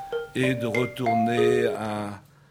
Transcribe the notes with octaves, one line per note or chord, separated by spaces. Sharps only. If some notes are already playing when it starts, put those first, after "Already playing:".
Already playing: G5
A#4
D5
A#4 C7
F5
G#4